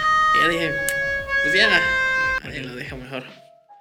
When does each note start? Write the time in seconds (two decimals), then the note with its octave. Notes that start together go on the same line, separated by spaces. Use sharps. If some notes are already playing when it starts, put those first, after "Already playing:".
Already playing: D#5
0.53 C#5
1.27 C#5
1.64 C5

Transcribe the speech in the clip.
Y ya dije, pues ya, digo, lo dejo mejor.